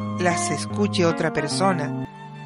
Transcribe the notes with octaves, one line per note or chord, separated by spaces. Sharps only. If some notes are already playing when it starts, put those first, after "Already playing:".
Already playing: G#2
G#2 F4
G#2
A#3 C#4
D#4
C3
G4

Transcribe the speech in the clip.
las escuche otra persona,